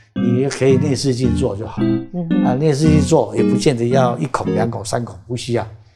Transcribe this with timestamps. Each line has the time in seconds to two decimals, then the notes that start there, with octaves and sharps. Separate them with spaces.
0.16 A#2 G3 C4
0.69 G#2 D#3 F#3
1.23 E2 C#3 F#3 A#3 D4
1.77 B2 G#3 C4 E4
2.31 G3 B3 D4
2.84 F2 C#3 F#3 B3
3.38 G3 A#3 D#4 G#4
3.91 C3 F3 A#3
4.45 E3 G#3 C#4 F#4 A#4